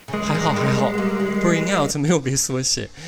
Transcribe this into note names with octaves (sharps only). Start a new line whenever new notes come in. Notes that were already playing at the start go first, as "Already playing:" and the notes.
C#3
D#3 G#3
D#3 G3
G3 A#3
B3
G3 A#3
D#3 G3